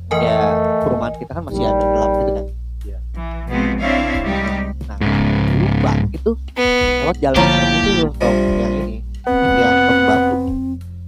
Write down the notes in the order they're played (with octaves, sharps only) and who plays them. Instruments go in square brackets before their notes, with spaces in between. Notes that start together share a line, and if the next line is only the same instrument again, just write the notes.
[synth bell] E3 A#4 G#5 [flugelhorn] A3 [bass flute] D#5
[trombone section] D#2 G3
[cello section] E3
B2 F3 G#3 B3 C4
C4 D4 E4 C#5 E5 F5
C3 G3 G#3 D#4 G4
[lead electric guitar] G#2 C#3
[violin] B3
[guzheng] A2 F3 G3 [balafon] D3 C#5 A#5 [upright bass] A#3 [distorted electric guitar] G4
[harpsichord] G2 C3 F3 G3
[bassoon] B3 [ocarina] C4 [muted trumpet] F#5